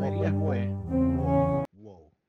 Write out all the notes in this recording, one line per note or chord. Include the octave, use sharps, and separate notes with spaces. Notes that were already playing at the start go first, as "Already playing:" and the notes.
Already playing: G2 G3
E2 C#3 C4
C#4